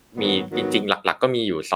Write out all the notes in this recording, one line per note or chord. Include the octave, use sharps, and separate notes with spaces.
G#2 D#3 F#3 B3 F#4
G#2 D#3 F#3 B3 F#4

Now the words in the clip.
มีจริง ๆ หลัก ๆ ก็มีอยู่